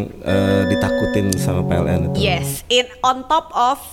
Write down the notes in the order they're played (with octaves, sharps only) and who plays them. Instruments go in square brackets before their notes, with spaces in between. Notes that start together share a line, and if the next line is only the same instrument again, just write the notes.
[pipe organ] B3 A6 [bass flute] C#5
[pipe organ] C#3 [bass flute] F#3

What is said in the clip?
eh, ditakutin sama PLN itu. Yes, in on top of